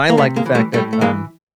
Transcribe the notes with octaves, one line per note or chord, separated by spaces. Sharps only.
A#3
C3 A3 B3
G#3 A#3
E3
G3 A3
A2 G3 A3
A3
E3 G#3 A#3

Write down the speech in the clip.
I like the fact that um,